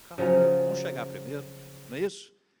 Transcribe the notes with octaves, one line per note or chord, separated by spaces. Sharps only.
C#3 F3 F#3 C#4